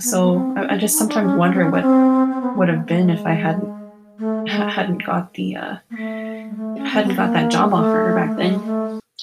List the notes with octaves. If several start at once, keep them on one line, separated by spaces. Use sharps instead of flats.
B3
A#3
B3
C4
C#4
D4
D#4
D4
C#4
C#4
C4
C#4
C#4
C4
C4
B3
B3
A#3
A3
G#3
A3
G#3
A#3
A3
G#3
A3
C#4
C4
B3
A#3
A3
A3
G#3
A3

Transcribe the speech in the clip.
So I, I, just sometimes wonder what would have been if I hadn't hadn't got the uh, hadn't got that job offer back then.